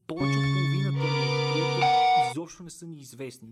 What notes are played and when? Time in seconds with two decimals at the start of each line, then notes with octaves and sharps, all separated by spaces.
0.20 C#3 C#6 A6
0.97 B3 A#4 D6
1.82 F#5